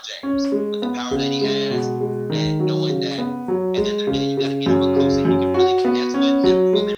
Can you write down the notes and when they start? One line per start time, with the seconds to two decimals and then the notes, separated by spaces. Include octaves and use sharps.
0.23 C#4
0.52 G#3
0.82 B3
1.11 C#3
1.41 G#3
1.70 B2
2.00 G#3
2.30 D#3
2.60 F#3
2.89 C#3
3.18 B3
3.48 F#3
3.77 G#3
4.07 C#3
4.37 C#3
4.66 F#2
4.96 C#3
5.25 F#2
5.54 F#4
5.85 B3
6.14 C#4
6.44 F#3
6.73 G#3